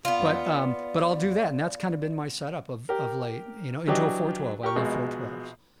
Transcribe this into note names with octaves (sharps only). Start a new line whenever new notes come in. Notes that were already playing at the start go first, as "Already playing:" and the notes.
B3 F4 D5
G4 A#4
E3 F#3 D4 G4 D#5
G4 A#4 C#6
A#1 B2 G#3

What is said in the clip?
But Yeah. um, but I'll do that, and that's kind of been my setup of, of late. You know, into a 412. I love 412s.